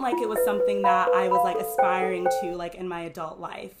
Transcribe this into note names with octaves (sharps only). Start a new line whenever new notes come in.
F4
B4 E5
B4
F5 B5
B4
F5 B5
A4
C5 G5
A4
C5 G5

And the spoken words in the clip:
like it was something that I was like aspiring to, like, in my adult life.